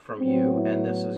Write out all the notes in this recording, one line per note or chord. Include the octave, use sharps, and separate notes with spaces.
A2 F#3 B3 C4
E4